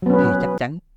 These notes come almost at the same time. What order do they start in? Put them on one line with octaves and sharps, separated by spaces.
F#3 B3 C#4 B4